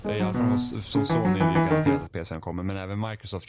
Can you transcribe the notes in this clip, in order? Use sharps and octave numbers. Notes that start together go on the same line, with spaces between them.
G#3
F#3
B2
C#3
E3
F#3
E3
E3
D#3
C#3